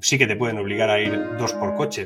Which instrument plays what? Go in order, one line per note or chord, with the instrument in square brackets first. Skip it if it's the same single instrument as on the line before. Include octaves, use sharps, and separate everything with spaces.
[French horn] D#3
[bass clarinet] F4 [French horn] G#4
[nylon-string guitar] D#4 [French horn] D5
[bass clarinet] G#3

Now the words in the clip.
sí que te pueden obligar a ir dos por coche.